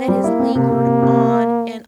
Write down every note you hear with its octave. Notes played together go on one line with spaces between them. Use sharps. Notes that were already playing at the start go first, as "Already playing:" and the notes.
Already playing: C4
G3
A#3 E4
C4
C3 A#3
C3
C3
C3